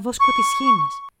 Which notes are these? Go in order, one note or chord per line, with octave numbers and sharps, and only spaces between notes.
C#6